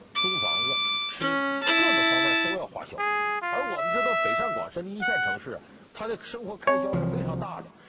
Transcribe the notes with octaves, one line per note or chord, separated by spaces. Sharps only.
D6
C#4
E4 A5
G#4
F4
E5
F#5
C4 C#5 G#5
C2 E3 F3